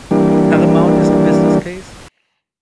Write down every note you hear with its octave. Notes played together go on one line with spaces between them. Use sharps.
E3 G3 A#3 D4